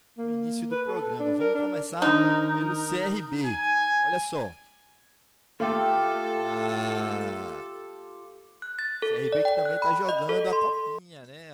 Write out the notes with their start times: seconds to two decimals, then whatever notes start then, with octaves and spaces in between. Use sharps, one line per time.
0.18 A#3
0.71 B4
0.87 A4
1.20 D4
1.40 A#4
1.55 D4
2.02 D#3 D4 D#4 A#4
3.46 G#5
5.60 A3 F4 G4 A4
8.62 F#6
8.79 A6
9.02 A4
9.32 D5
9.45 G5
9.65 F#6
9.82 B5
10.09 D#5
10.29 A4
10.53 C6